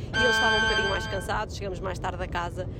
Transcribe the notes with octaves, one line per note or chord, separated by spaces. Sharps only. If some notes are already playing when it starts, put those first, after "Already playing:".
A3 G6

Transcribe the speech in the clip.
E eles estavam um bocadinho mais cansados chegamos mais tarde a casa.